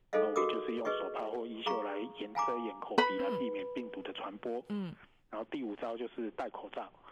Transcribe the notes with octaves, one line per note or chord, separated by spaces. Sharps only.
D#4 G#4 A4 C5 D#5 F5
F#4 G4 A#4 D6 D#6
G#4 B4 D#5 C#6
G#4 F5 A#5 C#6
F5 G#5 A#5 D6
B4 B5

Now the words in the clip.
然后我们就是用手帕或衣袖来掩遮掩口鼻，来避免病毒的传播。嗯，然后第五招就是戴口罩。